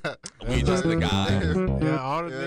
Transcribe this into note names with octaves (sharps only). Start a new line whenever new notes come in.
C#2
F#3
E3
E2
G2
G2
E2
F#3
C2
D#3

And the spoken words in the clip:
We just the guys. Yeah, all the Yeah.